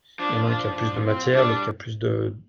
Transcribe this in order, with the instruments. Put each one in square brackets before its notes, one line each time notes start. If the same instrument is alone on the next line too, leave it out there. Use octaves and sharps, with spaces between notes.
[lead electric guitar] F3 [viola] D4
[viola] D4
D4
C4
[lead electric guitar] G3 [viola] D4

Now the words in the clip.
Il y en a un qui a plus de matière, l'autre qui a plus de